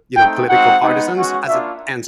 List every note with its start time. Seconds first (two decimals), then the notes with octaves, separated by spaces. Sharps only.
0.17 A3 C4 D#4 G5
0.49 G#3 C4 D#4 F#4 F#5
0.82 G#3 B3 D#4
1.15 G#3 C#4 F#4
1.48 A#3 D4 F4 E5